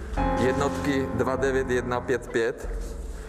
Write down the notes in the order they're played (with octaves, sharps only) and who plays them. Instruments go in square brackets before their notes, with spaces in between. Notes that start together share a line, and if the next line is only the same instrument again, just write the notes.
[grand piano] F#1 F2 C4 G#5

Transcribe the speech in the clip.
jednotky 29155